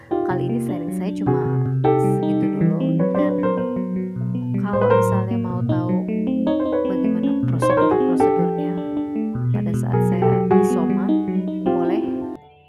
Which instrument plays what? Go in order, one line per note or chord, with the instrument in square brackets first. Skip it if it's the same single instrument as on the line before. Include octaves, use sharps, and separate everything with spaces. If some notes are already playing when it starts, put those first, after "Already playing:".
[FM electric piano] D#4 [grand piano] F4 G4
[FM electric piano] C3
A#3
D4
F#3
D4
[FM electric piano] C3 [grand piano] F#4 G#4
[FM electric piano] C3
C3
[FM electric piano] D#4 [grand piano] G4 A4
[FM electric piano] G3
D#4
G3
E3
C4
[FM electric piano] F#3 [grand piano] B4 C#5
[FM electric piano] D4 [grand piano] C5 D5
[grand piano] B4 C#5
[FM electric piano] F#3 [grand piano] A#4 C5
[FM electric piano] B3 [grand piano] A#4 C5
[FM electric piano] F#3
F#3
B2
B3
G3
[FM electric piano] A2 [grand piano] C5
[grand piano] B4
[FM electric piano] F#3 [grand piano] A#4 C5
[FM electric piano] A2
A#3
B2
D#4
F#3
A3
C4
[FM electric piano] D#4 [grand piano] C#5
[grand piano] C5
[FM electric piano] D#4
[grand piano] B4 C#5
[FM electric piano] C4
A3
C#4
B2
[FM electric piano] D#4 [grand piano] C5
[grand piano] C#5
[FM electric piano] D#4 [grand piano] A#4 C5
[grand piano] F#4 G#4
[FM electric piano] C4
[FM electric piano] D4 [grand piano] G4 A4
[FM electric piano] F3
D4
D4
D4
A3
B2
G#3
B2
[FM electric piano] F#3 [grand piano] G#4 A#4
[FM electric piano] F#3
[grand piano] G4 A4
[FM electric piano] F#3
[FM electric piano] G3 [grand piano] F#4 G#4
[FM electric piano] B3
G3
D#4
F#3
D#4
[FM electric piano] C4 [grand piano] F4 G4
[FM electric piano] E4
C4